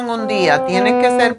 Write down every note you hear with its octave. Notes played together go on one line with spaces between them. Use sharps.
C4
B3